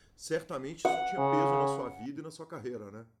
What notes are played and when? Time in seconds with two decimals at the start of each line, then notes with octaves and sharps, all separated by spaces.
0.85 F#5
1.18 C#3